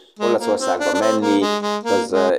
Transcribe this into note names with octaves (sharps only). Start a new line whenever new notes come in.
G#3
A#3
C4
D4
D4
C4
A#3
G#3
G#3
A#3
G#3